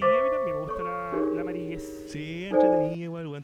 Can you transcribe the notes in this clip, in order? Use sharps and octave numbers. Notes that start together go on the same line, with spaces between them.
C5 E5 C#6 D6 A6 B6
A4 C#5 C#6
D4 D#4 G4 G#4 A#4 C#5
D#4 E4 A4 C5 D5 G#5